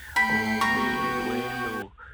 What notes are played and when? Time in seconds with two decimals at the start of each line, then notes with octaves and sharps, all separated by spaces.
0.16 A3 G5 B5 G6 C7 C#7
0.61 B3 F#4 A#5 C#6